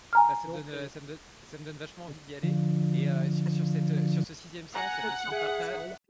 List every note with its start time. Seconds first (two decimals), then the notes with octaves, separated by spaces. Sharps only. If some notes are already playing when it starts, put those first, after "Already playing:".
0.13 G#5 A#5 F6
2.43 D3 F3
4.75 F#5 G#5 A#5
5.32 G#4 E5